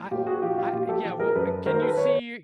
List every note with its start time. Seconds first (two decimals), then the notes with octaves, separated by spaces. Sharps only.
0.11 A#2 F4 G4
0.27 F#4 G#4
0.42 F3 F4 G4
0.53 F#4
0.58 F4 G4
0.73 A#2 F4 G4
0.89 G4 A4
1.05 F3
1.20 G#4 A#4
1.35 F#2 A4 B4
1.66 D#3 A#4 C5
1.82 A4 B4
1.97 B4 C#5